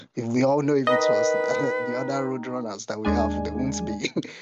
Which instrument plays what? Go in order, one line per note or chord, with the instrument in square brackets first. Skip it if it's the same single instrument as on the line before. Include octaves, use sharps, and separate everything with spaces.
[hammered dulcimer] D#3 D#4 [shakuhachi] B4 [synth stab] D#5
[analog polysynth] D#2 G#3 D4 G#5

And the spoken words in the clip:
If we all know if it was the other road runners that we have, they won't be